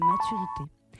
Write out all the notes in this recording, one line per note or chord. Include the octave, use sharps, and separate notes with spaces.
B5
C#6
A5